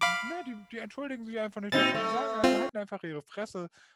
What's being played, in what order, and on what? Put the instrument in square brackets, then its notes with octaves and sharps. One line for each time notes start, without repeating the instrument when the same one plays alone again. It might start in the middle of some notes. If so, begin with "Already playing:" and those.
[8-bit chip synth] F5 B5 D6
[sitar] A#2 C4 D#4 [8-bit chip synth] A6
[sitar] A3
[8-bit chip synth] C4 F4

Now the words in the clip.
ne, die, die entschuldigen sich einfach nicht dafür, die sagen einfach, halten einfach ihre Fresse